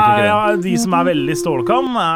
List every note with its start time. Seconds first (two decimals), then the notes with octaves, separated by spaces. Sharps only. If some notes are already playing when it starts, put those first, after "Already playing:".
0.44 F4
0.68 A#3
0.92 C4
1.15 F4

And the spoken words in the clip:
ja, De som er veldig stålkam,